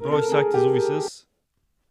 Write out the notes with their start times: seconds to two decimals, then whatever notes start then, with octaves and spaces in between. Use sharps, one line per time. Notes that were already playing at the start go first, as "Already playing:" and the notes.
Already playing: A#4
0.11 A4
0.32 G#4
0.54 G4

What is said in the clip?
Bro, ich sag dir so, wie es ist.